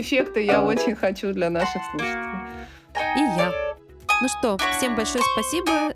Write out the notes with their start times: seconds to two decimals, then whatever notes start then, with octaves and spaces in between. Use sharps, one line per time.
0.20 G4
0.49 D3 C#4 A4 B4 D5 F#5
0.76 E4 G4 G#4 B4
1.60 F#5 A5 A#5 C6
1.99 A#3 F#4
2.95 D#4 G5 G#5 A#5
3.39 A4 C#5 D5
4.09 G#5 D#6
4.59 D4 E4 F#4 C#5
5.18 C5 C#6
5.66 D#4 D5 G#5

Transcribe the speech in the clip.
эффекта я очень хочу для наших слушателей. И я. Ну что, всем большое спасибо.